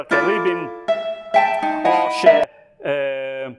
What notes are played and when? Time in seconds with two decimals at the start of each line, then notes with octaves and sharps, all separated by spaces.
0.11 E4 F4 A4 D5
0.88 E5
1.34 E5 G5 A5
1.62 D#4
1.85 E4 D#5 F#5
2.26 D4 A#4 E5